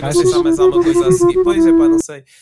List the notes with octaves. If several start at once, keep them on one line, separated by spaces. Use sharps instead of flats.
F4
F#4
F4
E4
F#4
F4
E4
F4
F#4
F4
F#4
F4
E4